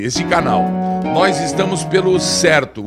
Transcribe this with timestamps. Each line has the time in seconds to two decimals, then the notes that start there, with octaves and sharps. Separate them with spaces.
0.15 F3 B3 C#4 D4 E4 F#4
0.39 F#2 F#3 A3 B3 D4
1.04 D#4 A#4 D#5 G5
1.18 C#4 D4 G#4 A#4 F5 F#5
1.52 D#3 F3 A#3 D#4
2.12 F#2 C#4 D#4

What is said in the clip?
esse canal, nós estamos pelo certo,